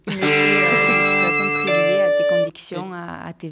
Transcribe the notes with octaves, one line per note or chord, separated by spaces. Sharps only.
D3 G3 E6 C7
D5